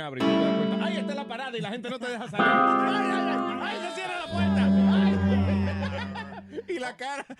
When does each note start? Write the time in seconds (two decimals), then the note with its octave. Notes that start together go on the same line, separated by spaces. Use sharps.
0.20 G3 A3 C#4 E4
2.39 G#3 C4 F4 G4
4.27 F#2 G3